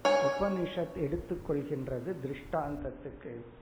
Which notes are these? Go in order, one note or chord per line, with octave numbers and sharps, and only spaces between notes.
C#5 G#5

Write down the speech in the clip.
உபனிஷத் எடுத்துக்கொள்கின்றது திருஷ்டாந்தத்துக்கு.